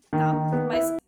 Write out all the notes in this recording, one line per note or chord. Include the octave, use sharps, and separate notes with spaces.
D#3
D#3
B3
E4